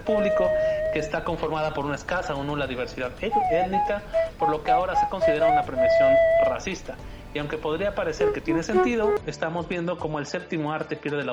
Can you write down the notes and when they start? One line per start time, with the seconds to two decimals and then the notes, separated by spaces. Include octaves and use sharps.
0.07 D#5
3.32 G#5
3.41 F#5
3.50 E5
3.59 F#5
3.73 G#5
4.13 E5
4.40 G#5
4.67 F#5
4.94 G#5
5.21 E5
5.40 E5
5.49 F#5
5.76 E5
8.19 G#4
8.47 E4
8.73 F#4
9.01 G#4